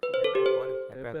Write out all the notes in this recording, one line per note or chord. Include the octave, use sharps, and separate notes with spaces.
B4
C5
A4
G4
C5